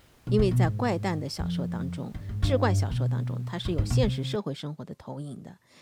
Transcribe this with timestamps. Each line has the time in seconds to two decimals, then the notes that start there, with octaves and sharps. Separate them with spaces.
0.27 B2
0.39 C3
0.51 B2
0.64 G#2
1.39 F2
2.14 G2
2.29 G#2
2.43 G2
2.91 B2
3.65 G2
3.78 G#2
3.90 B2
4.03 C3